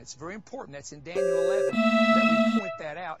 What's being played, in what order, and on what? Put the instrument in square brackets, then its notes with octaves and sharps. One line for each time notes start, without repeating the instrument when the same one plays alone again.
[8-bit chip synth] G4 C5 C#5
[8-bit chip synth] A3 A#3 [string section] E5 E6